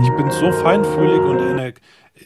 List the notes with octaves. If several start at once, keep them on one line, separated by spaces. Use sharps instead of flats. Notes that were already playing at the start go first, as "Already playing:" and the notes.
Already playing: D#2 F#3 A#3 A#5
D#3
F#3 C5
D#2 A#4
A#3 A#4
D#3
F#3 A#4
D#2
C4 C5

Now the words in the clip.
Ich bin so feinfühlig und ener